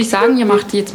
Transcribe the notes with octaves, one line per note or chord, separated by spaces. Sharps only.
A#4
G#4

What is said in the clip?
ich sagen, ihr macht jetzt